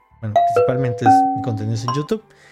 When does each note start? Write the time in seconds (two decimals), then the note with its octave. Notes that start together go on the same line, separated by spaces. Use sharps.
0.36 F5
0.56 B4
1.06 C#4
1.88 C6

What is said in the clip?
Bueno, principalmente es, mi contenido es en YouTube.